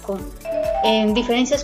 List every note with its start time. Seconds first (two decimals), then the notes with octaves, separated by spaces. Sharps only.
0.45 E5
0.54 D#5
0.64 E5
0.75 G5
0.84 A#5
1.16 B5